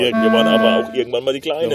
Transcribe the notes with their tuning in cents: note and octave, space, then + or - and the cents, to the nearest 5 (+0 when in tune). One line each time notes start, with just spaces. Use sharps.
A3 +20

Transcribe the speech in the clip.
Irgendwann wir waren aber mal. auch irgendwann mal die Ja, Kleinen.